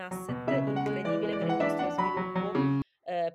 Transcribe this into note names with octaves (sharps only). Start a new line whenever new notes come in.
F#3
B2
C#3 E5
G#3
F#5
G#3
E3 D5
G#3
D5
E3
F#5
D4 E5
D4 F#5
F#3 B5
F#3
F#3
C#3